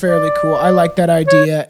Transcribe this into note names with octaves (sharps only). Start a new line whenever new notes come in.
D5
C#5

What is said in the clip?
fairly cool. I like that idea.